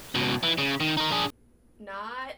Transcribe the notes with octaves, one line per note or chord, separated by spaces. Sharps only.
C#2 B2
E3
C#3
D#3
D#4 A#4
D4 G#4